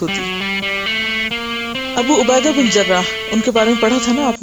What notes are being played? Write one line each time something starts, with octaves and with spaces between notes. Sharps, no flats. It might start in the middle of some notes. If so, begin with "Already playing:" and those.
G3
F#3
G3
G3
A3
A#3
C4
C4
A#3
A3
G3
A3
A#3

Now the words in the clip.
ہوتی ہے۔ ابو عبیدہ بن جراہ ان کے بارے میں پڑھا تھا نا آپ